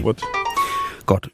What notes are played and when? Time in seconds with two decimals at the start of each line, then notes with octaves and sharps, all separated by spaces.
0.22 B4
0.34 G4
0.45 A#5
0.57 C#6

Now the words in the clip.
supert. Godt.